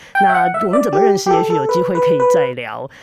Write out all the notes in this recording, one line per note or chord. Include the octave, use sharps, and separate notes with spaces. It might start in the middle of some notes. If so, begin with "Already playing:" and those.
G5
E5
F#5
E5
D5
G4
G4
A4
A4
B4
B4
B4